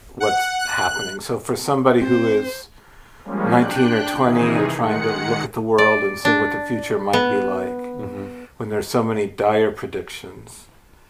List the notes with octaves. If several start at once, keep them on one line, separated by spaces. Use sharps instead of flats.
F#5
F#6
C4 C5
F3 G3 G#3 A#3 C#4
D4 G5 F#6
C3 D#3 E3 D#4 G#4
D#3 G#3 F#5 C#7
D5
D4
B3